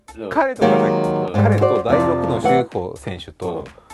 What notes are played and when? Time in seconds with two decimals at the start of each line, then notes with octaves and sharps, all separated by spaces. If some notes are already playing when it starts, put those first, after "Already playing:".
0.61 D#3 F#3 G#3 A#3 G4 A#4
1.34 G#2 G3
1.61 F#4 C5 D5
1.89 F2 C3 F3 D5
2.43 D2 E3 F#5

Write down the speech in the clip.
うん彼とかだ、うん。彼と第6の修歩選手と、